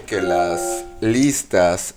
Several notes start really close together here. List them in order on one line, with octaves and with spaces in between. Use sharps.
F4 F5 C#5 G5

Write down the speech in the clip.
que las listas